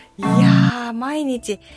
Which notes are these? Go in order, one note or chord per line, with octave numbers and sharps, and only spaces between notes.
C3 D#3 F#3 A3 C#4